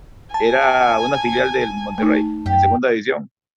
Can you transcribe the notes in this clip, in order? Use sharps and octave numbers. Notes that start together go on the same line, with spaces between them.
G#5 A5
A3 D#4
F#2 G4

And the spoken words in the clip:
era una filial del Monterrey en segunda división.